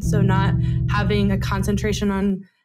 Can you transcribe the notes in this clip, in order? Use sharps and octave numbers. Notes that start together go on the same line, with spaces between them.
D1 B1 E3